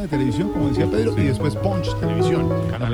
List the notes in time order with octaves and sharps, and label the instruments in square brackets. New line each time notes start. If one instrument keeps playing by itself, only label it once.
[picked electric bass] D4
[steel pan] A4
[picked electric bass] D4
[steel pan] G#4
[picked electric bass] D4
[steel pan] G#4
[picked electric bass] D4 [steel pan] F#4
[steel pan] E4
[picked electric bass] G#2
[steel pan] G#4
[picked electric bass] G#3 [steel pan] A4
[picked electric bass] G#2 [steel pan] B4
[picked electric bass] G#2 [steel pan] C#5
[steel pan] C#5
[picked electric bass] G#2
[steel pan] B4
[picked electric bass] E3 [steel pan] G#4
[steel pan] F#4
[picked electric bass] E3
[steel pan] E4
[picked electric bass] G#2
[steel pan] C#5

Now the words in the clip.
de televisión, como decía Pedro, sí. y después Punch Televisión. Canal